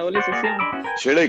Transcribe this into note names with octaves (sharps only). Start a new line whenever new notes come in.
F#4 C5 D5 F#5
A#3 F#4 G#4 D5 F#5
G4 G#4 A#4 A5 A#5
G#3 D4 B5 D6 E6
B3 C#4 E4 F#4
A#4 B4 G5 G#5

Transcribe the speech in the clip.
doble sesión. Shirley,